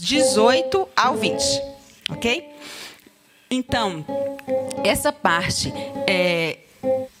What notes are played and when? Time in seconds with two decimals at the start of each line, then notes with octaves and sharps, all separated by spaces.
0.15 C4
0.27 C#4
0.38 C4
1.04 A#3
1.13 A3
1.23 C4
1.33 C#4
2.11 D4
3.69 C#4
4.08 C#4
4.47 C4
4.57 C#4
4.67 D4
4.77 C#4
5.26 C#4
5.65 D4
5.75 C#4
5.95 C#4
6.83 C4